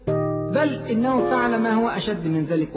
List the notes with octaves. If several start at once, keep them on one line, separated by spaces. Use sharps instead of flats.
A#2 D#3 G4 D#5
F4 G#4 D5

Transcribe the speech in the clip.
بل إنه فعل ما هو أشد من ذلك